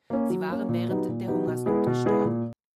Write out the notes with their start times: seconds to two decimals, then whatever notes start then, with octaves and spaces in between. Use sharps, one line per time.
0.10 A#3 C#4
0.30 F#3
0.49 A#3 C#4
0.69 A#2
0.89 F#3 B3 D#4 G4
1.08 A#2
1.28 F#3 B3 D#4 G4
1.47 B2
1.66 G#3 B3 E4 G#4
1.86 B2
2.06 G#3 B3 E4 G#4
2.25 A#2